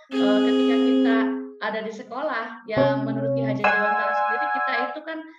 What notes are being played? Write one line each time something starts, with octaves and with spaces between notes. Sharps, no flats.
C4 G#4
C3 C#4
D5 F#5 G#5 C6 E6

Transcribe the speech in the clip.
uh, ketika kita ada di sekolah yang menurut Ki Hajar Dewantara sendiri kita itu kan